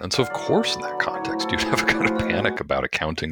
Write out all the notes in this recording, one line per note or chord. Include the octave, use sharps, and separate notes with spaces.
D3 F5
F#3 D5
D3 D5
B3
D3
F#3
A2 C#5
F3
A4
A2
A3 G#4
A2 F#4
F3 F4
B2 F#4
G#3 F#4